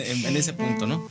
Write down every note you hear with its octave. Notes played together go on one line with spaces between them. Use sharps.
F3
A3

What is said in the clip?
en- en ese punto, ¿no?